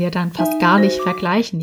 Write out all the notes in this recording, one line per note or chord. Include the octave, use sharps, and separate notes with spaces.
D#4 E5 G#5
F#4 C5
D6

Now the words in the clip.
ja dann fast gar nicht vergleichen,